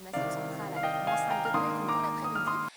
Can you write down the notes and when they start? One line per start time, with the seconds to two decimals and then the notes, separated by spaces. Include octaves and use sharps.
0.13 C2 C3 D#3 D5 F5
0.76 F5
0.83 D#5 G5
1.07 F5 G#5
1.30 G5 A#5
1.45 F6
1.54 G#2 D#3 A#3 D4 C6 D#6
1.88 A#5 D6
2.24 D#6
2.35 F6
2.47 C6 D#6